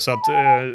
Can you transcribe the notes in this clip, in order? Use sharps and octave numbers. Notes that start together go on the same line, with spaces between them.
B5
A5
G#5
G#5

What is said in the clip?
Så att, eh,